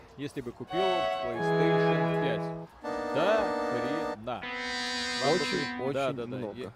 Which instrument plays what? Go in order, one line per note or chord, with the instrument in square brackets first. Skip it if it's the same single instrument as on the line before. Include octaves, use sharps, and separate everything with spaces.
[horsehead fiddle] C#5 E5 [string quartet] F#5
[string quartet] E3 G#3 [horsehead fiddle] G#4 G#5
[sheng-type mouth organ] A#3 B3 D4 D#4 A5
[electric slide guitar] B3 [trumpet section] C4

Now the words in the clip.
если бы купил PlayStation 5. Да хрена. Вам очень, бы при... очень да, да, много.